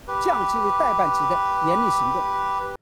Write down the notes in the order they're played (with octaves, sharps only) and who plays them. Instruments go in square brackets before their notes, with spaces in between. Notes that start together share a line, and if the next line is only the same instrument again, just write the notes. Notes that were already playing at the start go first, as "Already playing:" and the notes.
[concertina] G4 B4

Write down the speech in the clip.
降级为代办级的严厉行动。